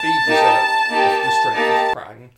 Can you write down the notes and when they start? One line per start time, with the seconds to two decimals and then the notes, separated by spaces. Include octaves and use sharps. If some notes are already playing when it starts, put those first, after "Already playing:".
Already playing: A5
0.26 A#3 D#4 G4
0.89 A#3 D#4 G4
1.21 A5
1.53 A#3 D#4 G4 A5